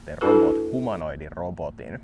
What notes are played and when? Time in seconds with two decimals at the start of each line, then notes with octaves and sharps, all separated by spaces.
0.21 D4 E4 F#4 A4 B4